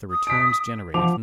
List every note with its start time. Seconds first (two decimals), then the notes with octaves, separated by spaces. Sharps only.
0.10 D#6
0.27 B6 D7
0.94 F3 F#5 D6 F7